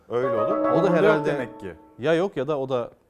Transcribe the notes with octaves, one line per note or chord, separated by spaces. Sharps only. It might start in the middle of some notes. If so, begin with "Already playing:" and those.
C#5
D#5
D#4 C#5 E5
C#5 E5
D#4
A4